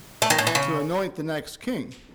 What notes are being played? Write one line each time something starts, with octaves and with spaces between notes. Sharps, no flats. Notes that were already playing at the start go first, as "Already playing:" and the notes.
A3
D#3
A2
E3
C#3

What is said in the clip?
to, to anoint the next king.